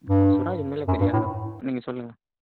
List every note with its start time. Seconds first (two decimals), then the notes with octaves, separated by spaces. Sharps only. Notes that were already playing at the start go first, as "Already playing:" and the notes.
0.09 G2
0.88 F#2
1.01 G2
1.13 A2